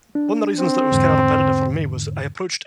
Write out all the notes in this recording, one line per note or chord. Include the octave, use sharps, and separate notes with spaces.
D4
C4
E2 G#2 D3